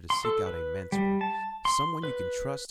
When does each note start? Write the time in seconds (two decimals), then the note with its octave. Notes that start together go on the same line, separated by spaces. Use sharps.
0.10 C6
0.25 A4
0.46 B4
0.92 G3
1.21 A5
1.65 C6
2.03 B4